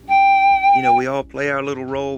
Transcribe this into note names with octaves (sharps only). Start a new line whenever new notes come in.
G5